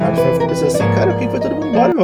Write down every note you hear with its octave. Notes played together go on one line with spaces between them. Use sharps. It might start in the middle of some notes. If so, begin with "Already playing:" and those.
Already playing: F2 C3 E3
B4
A#4
B4
D5
G#2 F3 A#3 C#5
D5
D#5
C#5
F3 A#3 D5